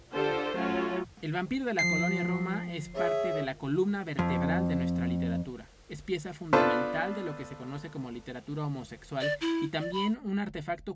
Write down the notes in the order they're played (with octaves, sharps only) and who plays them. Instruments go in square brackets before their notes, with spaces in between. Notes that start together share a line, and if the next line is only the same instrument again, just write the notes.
[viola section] D3 F4 G4 A4 C5
F#3 A3 C#4 F4
[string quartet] F3 [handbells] C7
[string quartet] G#4 C#5 E5
[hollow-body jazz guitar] F2
[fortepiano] B3 D4 F4 A4 B4 C5
[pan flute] D5
E4
D5
B5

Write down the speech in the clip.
El vampiro de la colonia Roma es parte de la columna vertebral de nuestra literatura. Es pieza fundamental de lo que se conoce como literatura homosexual y también un artefacto